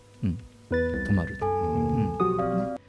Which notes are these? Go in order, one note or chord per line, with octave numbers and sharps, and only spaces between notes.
E2 B4 A6
C2 A6
F#2 A4 G#5
F#2 B2 A#3
B1 F3 F#3 F#4 G4 D#6
C4 D5 F5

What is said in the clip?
うん、止まると、ううん。んね。